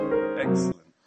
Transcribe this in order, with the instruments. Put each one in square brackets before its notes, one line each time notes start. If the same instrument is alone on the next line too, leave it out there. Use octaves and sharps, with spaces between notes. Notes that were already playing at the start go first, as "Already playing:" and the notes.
Already playing: [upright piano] D#3 G#3 C#4 G#4 [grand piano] C5
[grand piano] A#4
[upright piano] C3 F#3 A#3